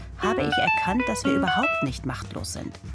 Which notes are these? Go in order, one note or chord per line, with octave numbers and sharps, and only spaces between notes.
F#4
D3
F#5
A5
B4
C#4
F#5
E5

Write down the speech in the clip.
habe ich erkannt, dass wir überhaupt nicht machtlos sind.